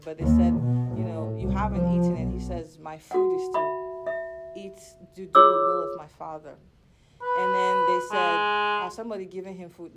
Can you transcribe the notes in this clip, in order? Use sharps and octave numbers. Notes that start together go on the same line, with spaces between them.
D#2
B2
A2
C2
F3
B1
F#4 F#5
E5 B5
E5
F4 G#4 C#5 D6 E6
B4
G#3